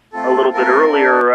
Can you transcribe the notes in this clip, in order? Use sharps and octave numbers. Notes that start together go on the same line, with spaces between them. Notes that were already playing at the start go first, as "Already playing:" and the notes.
A3 C4 F4 A4
A3 C4 F4 A4 A#4
D4 A4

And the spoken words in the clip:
a little bit earlier.